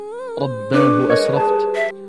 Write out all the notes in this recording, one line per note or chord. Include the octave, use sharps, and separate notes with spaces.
D4 B4 C#5
A#4 C#5 D#5
G#4 A5
E5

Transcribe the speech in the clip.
رباه أسرفت